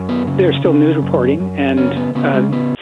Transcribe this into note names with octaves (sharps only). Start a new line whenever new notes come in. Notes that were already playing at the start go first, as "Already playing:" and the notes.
Already playing: F#2
B3
C#3
C#3
F#2
F#2
C#3 C#4
B3
C#3 B3
G#3
B3